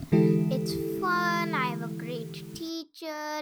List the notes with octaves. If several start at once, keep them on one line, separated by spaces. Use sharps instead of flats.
D3 E3 G#3 E4 G4 A4